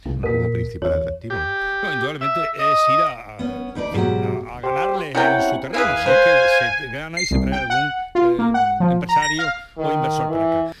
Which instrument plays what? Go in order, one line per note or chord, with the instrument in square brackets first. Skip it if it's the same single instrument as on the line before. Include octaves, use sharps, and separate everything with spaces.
[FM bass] C2
[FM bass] A#2 [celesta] A#4 B6
[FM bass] E2 [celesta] C#5
[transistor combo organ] G4
E5
D#5
[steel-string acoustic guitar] B3 C#4
D2 D#4 B4 D5
G#2 B2 F#3 G4 F#5
[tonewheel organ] G4 C5
[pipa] C3 A#4 G5 [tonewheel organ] C#4 E4 F#5
[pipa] E4 G#4 B4 [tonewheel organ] F5 [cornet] G#5
[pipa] B4 [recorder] C5
[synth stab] C7
C2
G5
F#5
F4
A#3
F#5
F3
A#5
A#6
F5
[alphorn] D#3
E3